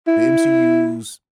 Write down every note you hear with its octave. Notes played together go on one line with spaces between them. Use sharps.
E4